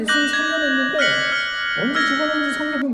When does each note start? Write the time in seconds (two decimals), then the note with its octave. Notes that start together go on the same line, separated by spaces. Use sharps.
0.08 D6 F#6 G6 A#6 F#7
0.33 G#6
0.99 F6 F#6 A#6 B6 C#7 F#7
1.32 F6
1.95 E6 F6 G#6 A#6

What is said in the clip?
예수님이 살려냈는데 언제 죽었는지 성경은